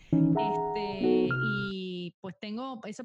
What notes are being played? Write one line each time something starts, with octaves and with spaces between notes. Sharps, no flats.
D#3 E3 C#4 D#4
G#4 E5 F#5 A#5
B3 D#4 F#4 A4
C3 F6